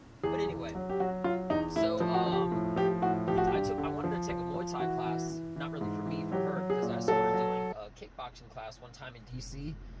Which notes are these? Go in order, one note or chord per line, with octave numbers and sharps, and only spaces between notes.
E2 G#4
E2
F#3
G4
F#3 F#4
F#3 F4
E2 D#4
A2 E4
F3
F#4
F3
G4
A2
F3 G4
A2 F#4
F3 G4
F#4
G4
G2
D3
F3
F3
F3
E3 F#4
E3
E3
E3
G#2
E3
F#3 G4
F#3
G#4
A#2
F#3 A4
F#3